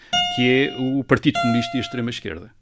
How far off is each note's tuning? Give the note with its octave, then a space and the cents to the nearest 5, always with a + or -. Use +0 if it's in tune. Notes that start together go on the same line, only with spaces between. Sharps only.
F5 +35
F5 -25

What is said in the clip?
que é o Partido Comunista e a extrema-esquerda.